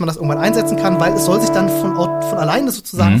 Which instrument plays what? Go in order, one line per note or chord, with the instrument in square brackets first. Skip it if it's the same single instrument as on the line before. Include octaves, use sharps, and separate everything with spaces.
[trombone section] D3 E4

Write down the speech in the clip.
man das irgendwann einsetzen kann, weil es soll sich dann von, von alleine Mhm, sozusagen